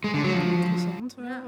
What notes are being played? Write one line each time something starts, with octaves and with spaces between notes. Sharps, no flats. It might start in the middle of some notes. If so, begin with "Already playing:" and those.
G#3
D3
F#3
F3